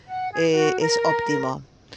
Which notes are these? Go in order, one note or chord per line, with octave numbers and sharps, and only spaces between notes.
F#5
G#4
F#4
A#4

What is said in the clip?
eh, es óptimo.